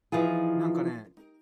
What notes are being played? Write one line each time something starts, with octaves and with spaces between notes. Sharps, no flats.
E3 F3 D#4 F4 G#4